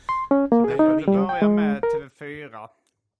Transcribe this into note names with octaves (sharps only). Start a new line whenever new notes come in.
C6
C#4
A#3
G#4
D#4
G3
G5
G#3
A#4